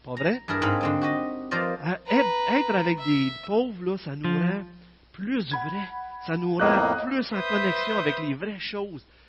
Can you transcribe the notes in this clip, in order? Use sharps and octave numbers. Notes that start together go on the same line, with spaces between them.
A#5
G2 E4 G#4 A#4 D5
G#2 C4 D#4 F5 B5
D3 C4 D#4
F#4 G4 D#5
F3 A#3 F4 C5 D5 D#5
B4 A#5
E5
F3
F#5 B5 G#6
F2 A2 A#3 B3 D#5 F#6
B4 C5 E5 D#6 G6